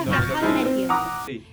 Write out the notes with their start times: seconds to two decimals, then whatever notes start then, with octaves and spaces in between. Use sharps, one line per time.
0.11 C#6 F6 G6 A6 A#6 C#7
0.41 F3 G#3 D#4 E4
0.63 C4
0.89 F#5 A#5 D6 D#6